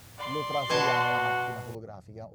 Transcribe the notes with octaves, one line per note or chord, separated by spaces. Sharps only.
D5 C6
B2 F#4 G#5 A5